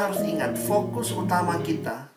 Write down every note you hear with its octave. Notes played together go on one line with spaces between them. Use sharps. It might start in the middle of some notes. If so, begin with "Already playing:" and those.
Already playing: D5
E3 G#3 D#5
A#2 D5
F#3
A2
F3 G#3
G4
D3 G#4
F#3